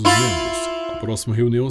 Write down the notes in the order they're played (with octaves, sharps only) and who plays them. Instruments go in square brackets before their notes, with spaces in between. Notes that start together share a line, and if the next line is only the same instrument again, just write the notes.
[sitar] E4 F4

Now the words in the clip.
os membros. A próxima reunião